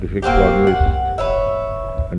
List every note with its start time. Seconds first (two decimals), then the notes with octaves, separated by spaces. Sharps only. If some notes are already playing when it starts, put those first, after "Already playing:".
0.22 A#3 C4 F#4 G4
0.67 F#5
1.18 B4 C#5 E5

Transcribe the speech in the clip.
geschickt worden ist an